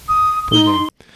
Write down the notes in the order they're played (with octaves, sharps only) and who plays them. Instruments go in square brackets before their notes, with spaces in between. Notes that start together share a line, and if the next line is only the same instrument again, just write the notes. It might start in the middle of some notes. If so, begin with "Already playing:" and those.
[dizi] D#6
[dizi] D#4 [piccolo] G7
[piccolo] C6